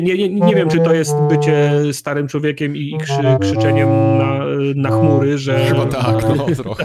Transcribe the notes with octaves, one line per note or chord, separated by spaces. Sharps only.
F3
E3
D#3
E3
D3
D#3
C#3
C3
G2
A2
A2
A#2
A2
A2